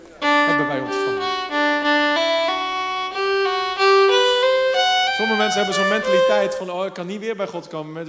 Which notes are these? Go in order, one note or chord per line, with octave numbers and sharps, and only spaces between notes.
D4
G4
F#4
D4
D4
E4
F#4
G4
F#4
G4
B4
C5
F#5
G5
F#5
D5
C5